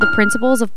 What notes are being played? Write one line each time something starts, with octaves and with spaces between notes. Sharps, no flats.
F6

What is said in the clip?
the principles of